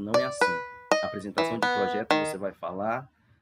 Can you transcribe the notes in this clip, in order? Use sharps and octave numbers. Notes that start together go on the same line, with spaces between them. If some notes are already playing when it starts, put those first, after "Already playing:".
D5
B4
D#5
E3
B3
D#3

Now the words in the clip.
Não é assim. A apresentação de projeto você vai falar